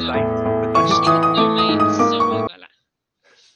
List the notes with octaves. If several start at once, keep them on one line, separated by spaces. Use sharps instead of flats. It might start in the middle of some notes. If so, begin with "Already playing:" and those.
Already playing: E2
A2
A2
E3 C#6
D6
E3 D#6
D#6
A3 D6
D#6
G#2
D#6
A#3 D6
C#6
A2